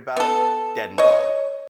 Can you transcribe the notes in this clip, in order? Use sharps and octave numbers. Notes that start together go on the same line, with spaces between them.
B3 A4
C#5 D#5